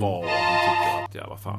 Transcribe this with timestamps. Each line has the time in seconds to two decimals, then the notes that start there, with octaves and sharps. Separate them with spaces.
0.23 F4 D#5 A5 A#5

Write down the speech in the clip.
bra och han tycker att, ja vad fan.